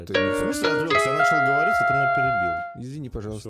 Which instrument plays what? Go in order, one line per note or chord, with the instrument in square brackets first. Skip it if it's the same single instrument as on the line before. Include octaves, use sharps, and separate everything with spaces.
[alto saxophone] D4 [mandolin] A#4 C#5
[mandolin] A#4 F6 F#6
G#4 E5
[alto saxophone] F5